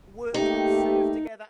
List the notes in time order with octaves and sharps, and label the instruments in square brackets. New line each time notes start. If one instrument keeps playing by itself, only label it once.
[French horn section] A3 A#3 G4 [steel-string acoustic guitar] D#4